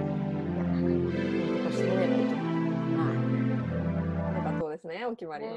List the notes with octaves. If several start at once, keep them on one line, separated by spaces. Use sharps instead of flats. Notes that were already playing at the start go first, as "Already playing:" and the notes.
Already playing: E2 D3 G3
F2 C3 F3
G3 B3 E4 A4 C5
B2 A3 C4 G4 B4
C3 E3 A3 E4
B2 A3 C4
F2 E3 G3
E3 A3 D4